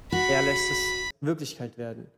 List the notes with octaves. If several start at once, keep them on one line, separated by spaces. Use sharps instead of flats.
F#4 B5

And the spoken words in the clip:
er lässt es Wirklichkeit werden.